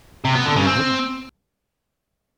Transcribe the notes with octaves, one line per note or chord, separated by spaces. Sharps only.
C3
B3
D3
C#3
C4